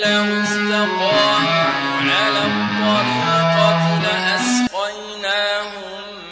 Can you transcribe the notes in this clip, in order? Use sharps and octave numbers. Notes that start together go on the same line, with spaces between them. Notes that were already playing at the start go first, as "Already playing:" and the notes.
G#3
G#3
F#3
C#3
E3
C#3
C#3
G#2
G#2
B2
E3
F#3
B3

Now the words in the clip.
لو استقاموا على الطريقة لأسقيناهم